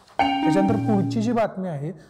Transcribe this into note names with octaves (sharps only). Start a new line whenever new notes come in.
C#4 G5 C#7 F7
D#4
A#2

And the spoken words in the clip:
त्याच्यानंतर पुढची जी बातमी आहे